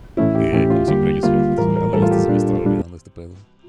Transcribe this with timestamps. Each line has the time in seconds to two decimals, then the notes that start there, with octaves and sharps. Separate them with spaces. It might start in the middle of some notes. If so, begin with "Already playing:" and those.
0.17 A2 E3 A3 C#4 E4
0.35 G4
0.53 A2 E3 A3 C#4 G4
0.70 F4
0.88 D3 G3 A#3 G4
1.23 D3 G3 A#3 F4
1.58 A2 E3 G3 A#4
1.76 A#4
1.93 A2 E3 G3 A4
2.02 F4
2.11 G4
2.28 A#2 G3 D4
2.64 A#2 G3 D4